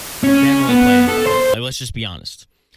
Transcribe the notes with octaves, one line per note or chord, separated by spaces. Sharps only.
C#4
B3
A4
C5